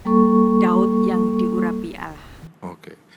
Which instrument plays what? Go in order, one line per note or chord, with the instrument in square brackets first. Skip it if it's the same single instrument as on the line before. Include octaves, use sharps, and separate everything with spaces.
[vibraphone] G3 A#3 A4 C#6